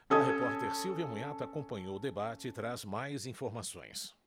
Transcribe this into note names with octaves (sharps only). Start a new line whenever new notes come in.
C#4 A4 D#6 G#6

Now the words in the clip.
A repórter Silvia Munhata acompanhou o debate e traz mais informações.